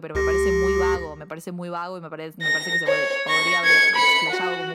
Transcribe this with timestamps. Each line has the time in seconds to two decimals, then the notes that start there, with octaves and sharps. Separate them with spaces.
0.15 C#2 G4 A#6
2.42 A#6
2.87 C#5
3.28 C#6 A#6
3.64 G#6 C#7
3.95 B5 C#7
4.30 F#4